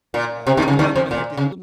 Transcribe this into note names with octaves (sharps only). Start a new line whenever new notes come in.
A#2
C3
D#2 D#3
C#3
D#2 D#3
F2 F3
A#2
C#3